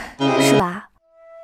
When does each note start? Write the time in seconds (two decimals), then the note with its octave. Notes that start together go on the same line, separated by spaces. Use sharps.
0.20 C#3 E4 G#4 D#5
0.28 C3
0.37 C#3